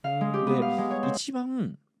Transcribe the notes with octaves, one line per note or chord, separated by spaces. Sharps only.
F5
G#3
G4
B3
F5
G#3
C#5
C4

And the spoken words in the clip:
うん。で一番